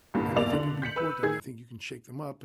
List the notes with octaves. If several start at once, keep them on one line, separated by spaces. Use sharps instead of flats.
C2 G2 A#2 D3
B1 E2 A#3 D5 D6 F7
D3 F#7
G6 B6 C#7 F#7
B4 E6
D#3 G#4 G#6